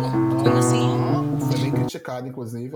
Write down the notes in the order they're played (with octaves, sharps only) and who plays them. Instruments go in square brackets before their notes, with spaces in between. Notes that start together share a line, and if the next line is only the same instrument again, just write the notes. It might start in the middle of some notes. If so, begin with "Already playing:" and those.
Already playing: [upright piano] C3
A2
B2
D3
D3
C3
B2